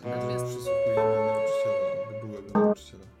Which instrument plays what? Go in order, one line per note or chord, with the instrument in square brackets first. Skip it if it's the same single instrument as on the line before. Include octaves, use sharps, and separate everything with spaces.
[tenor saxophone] B2
C#5
[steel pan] A4
G#3